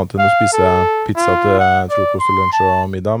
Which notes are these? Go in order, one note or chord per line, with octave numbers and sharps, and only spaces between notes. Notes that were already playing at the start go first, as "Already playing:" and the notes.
F5
A4
F4
F#5
D5
C6
A5